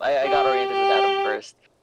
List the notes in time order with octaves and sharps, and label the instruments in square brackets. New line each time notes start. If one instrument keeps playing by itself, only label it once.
[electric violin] G4
G4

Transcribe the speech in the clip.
I, I got oriented with Atom first,